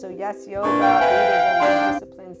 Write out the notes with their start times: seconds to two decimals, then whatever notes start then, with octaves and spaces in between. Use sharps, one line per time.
0.63 A#2 E3 D4 C#6
0.81 F5 G5
1.00 F2 B4 E5 G#5
1.60 G#2 D4 C6